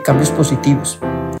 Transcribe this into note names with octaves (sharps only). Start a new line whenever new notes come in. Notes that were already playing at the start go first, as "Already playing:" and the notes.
Already playing: C5
F2 E3 A3 D4 F4
E2 C3 F3 C4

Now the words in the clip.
cambios positivos.